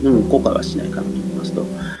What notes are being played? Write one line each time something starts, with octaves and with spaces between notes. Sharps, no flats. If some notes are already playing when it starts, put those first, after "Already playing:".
E3 F#3 G3 C4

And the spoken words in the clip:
でも、後悔はしないかなと思いますと。